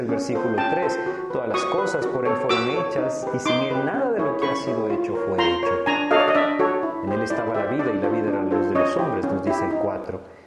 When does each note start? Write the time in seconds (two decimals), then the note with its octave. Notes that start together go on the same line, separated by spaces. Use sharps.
0.09 C#4
0.33 F4 A4 C5
0.58 C#4 G5 A5
0.82 F4 A4 C5
1.06 F#4
1.30 B4
1.54 F#4 C#6 D#6
1.78 B4
2.02 F#4
2.25 A4 C#5
2.49 F#4 D6 E6
2.74 A4 C#5
2.98 D#4
3.23 G4 B4
3.46 D#4 C6 D6
3.71 G4 B4
3.94 C#4
4.18 E4 G#4 C#5
4.42 C#4 B5 C#6
4.67 E4 G#4 C#5
4.90 F4
5.15 A#4 C#5
5.38 F4 A#5 C6
5.63 A#4 C#5
5.86 D4 G#5 A#5
6.11 F#4 A4 C#5 D#5 F5
6.20 D5
6.28 D#5
6.35 D4 D5 E5
6.59 F#4 A4 C#5
6.83 E4
7.07 G4 C5
7.30 E4 D5
7.54 G4 C5 D5 E5
7.79 D4 D5
8.04 F4 A4 C5
8.27 D4
8.51 F4 A4 C5
8.75 C#4 C#5 D#5
8.99 E4 G4
9.23 C#4
9.47 E4 G4
9.71 D#4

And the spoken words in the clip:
el versículo 3, todas las cosas por Él fueron hechas y sin Él nada de lo que ha sido hecho fue hecho. En Él estaba la vida y la vida era la luz de los hombres, nos dice el 4.